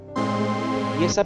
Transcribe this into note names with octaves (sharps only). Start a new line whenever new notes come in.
A2 G#3 C4 C6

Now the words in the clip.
Y esa